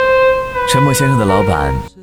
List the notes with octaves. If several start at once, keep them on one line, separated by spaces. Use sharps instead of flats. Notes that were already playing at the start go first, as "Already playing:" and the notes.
Already playing: C5
B4
A#4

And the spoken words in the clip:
沉默先生的老板，